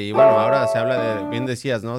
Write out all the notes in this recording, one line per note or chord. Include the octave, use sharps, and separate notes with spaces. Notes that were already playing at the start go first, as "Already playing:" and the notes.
G4 A4 C#5 E5
D4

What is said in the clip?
Y bueno, ahora se habla de, bien decías, ¿no?